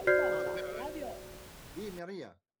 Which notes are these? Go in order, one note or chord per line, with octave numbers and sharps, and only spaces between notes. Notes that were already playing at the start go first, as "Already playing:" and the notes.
F#4 C5 D5 F6 G6 C7